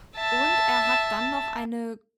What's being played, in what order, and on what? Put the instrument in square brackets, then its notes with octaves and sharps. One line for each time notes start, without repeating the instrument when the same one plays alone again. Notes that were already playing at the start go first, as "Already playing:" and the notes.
[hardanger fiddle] E5 A5